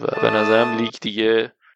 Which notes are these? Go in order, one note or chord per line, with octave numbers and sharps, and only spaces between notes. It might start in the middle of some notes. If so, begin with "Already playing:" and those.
A3 D4 E4 A5 D#6